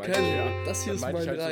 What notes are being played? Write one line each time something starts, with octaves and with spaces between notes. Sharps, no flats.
F#2 C4 F#4 G#4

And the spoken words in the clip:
casual. Ja, das hier ist mein halt Reich.